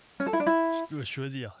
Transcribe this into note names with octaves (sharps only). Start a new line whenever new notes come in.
C#4
A4
E4
D4
E4